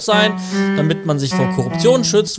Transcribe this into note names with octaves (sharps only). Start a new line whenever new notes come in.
F#3
G3
F#3
E3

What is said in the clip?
sein, damit man sich vor Korruption schützt,